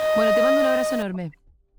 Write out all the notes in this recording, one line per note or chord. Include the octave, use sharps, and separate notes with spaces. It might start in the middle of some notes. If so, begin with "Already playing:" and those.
Already playing: D#5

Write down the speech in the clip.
Bueno, te mando un abrazo enorme.